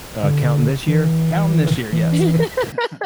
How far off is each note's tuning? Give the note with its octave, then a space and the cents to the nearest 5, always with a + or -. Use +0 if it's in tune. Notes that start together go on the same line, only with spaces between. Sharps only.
D3 -20
E3 -30
E3 -10